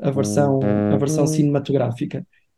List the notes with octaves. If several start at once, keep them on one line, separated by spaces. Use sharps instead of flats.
G#2
G#2
D#3